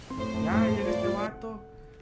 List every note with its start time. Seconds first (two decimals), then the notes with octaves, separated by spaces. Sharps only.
0.17 A2 C5
0.34 A2
0.51 A2 C5
0.68 A2
0.85 F4 D5
1.02 F4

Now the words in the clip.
Ya llega este vato,